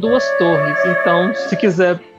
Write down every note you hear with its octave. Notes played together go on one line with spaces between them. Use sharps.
C#5 D5 E5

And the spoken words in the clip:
duas torres. Então, se quiser